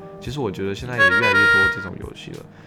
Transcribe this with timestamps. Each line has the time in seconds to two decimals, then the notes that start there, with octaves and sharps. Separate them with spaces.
0.99 C#5
1.10 A#4
1.22 B4
1.33 A#4